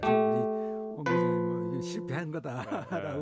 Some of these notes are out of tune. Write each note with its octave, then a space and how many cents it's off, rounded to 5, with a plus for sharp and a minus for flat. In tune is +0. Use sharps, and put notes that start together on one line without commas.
A3 -20 G4 -30
F3 +0 B4 +10